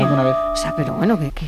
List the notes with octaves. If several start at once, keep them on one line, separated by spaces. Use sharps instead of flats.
D4 E5 D6 D#6